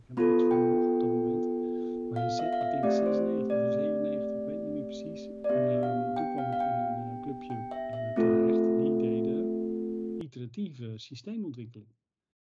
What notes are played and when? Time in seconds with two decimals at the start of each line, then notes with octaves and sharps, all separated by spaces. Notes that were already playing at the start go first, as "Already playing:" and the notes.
0.17 B3 F4 A4 B5
0.51 G5
2.16 F5
2.39 E5
2.53 F5
2.61 E5
2.83 A3 C4 G4 D5
3.06 C5
3.50 D5
5.44 D5
5.49 B3 D4 G4 E5
5.83 F5
6.16 G5
6.38 F5
6.53 F5
6.60 G5
7.50 G5
7.71 E5
7.93 E5
8.16 A3 C4 F4 A4